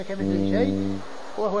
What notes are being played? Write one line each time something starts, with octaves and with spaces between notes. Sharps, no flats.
G2